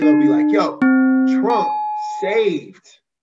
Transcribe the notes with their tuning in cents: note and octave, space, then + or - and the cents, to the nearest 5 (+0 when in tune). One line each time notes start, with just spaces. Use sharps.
D4 +40
C4 +0
G#5 +30